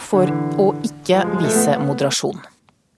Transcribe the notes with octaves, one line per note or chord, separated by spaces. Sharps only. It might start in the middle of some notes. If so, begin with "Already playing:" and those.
D3
E3
F3
G#3
G#3
A3
B3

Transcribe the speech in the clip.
for å ikke vise moderasjon.